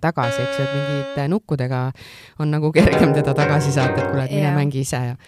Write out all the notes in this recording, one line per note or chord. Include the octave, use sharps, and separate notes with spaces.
C#4
F#2 F3 F#3
B2 D#3 G3 G#3 B3
G2 F#3 A#4 C5 C#5
G2 A#2 F#3 C4 D#4 C5
C#4 C5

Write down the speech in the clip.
tagasi, eks ju, et mingite nukkudega on nagu kergem teda tagasi saata, et kuule, et mine mängi ise ja.